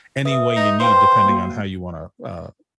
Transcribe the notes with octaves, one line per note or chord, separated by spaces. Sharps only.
B4 E5 D#6
D#4
B4 C5 F5 G5
A#3 F#4